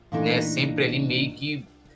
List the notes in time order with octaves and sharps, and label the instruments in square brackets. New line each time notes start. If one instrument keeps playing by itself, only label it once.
[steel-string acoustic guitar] A#2 E3 A3 D4 D#4